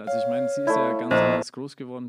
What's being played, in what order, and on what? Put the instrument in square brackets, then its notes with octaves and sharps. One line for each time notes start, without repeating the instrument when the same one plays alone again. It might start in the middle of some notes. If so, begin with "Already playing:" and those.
[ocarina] C#5 [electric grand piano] F5
[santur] A3 E4 [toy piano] D5
[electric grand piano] A#1 [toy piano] C5 A#5 [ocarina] D#5 [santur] A5